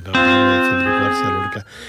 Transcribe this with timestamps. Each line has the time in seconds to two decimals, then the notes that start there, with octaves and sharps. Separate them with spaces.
0.15 C4 F4
0.86 G#4